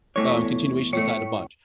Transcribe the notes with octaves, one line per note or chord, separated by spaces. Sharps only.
E2 E3 A3 C#5
A2 A3 C#5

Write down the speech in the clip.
um, continuationist side a bunch.